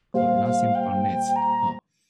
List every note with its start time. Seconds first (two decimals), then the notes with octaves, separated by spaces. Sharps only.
0.14 A#2 G3 A#3 G4 C5 F5
0.45 F5
0.75 G5
1.36 A#5